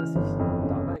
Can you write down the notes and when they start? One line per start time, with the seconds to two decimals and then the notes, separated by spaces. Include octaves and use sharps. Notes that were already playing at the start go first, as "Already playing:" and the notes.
Already playing: C#3 E3 F6
0.16 G1
0.39 F2
0.63 C#3